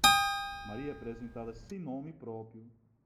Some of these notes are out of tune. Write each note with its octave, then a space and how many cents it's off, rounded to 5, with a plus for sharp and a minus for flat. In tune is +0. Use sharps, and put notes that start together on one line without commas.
G5 +35 D#6 +0